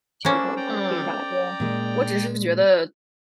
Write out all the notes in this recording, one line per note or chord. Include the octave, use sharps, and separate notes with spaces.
A#3 C#4 D4 A4 C5 E6
D5 G5 A#5
A#2 G#3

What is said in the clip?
情况？定下来的？我只是觉得，